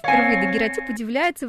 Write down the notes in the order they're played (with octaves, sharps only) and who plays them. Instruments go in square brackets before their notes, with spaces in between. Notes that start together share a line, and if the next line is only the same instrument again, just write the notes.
[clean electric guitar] C4 C#5 [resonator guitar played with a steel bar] F5 G#5